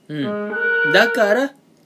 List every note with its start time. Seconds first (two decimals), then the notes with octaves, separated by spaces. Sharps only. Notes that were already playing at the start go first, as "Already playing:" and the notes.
0.23 G#3
0.54 A#4 F#6